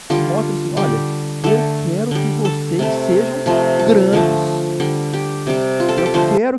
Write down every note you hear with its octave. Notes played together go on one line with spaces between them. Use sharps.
D3 G3 F4
D3 G3 G4
D3 A3 A4
D3 G3
A4
C3 A3
C3 F3 A3
A4
D3 F3 A3
D3 G3
G4
C3 G3
F4
A4
G4
A4
D3 F3 A3 C5